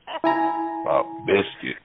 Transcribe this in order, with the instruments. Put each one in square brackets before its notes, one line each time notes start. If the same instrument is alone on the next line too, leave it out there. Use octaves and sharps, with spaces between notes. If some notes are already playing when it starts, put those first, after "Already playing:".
[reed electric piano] E4 G#5 A#5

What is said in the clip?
A biscuit.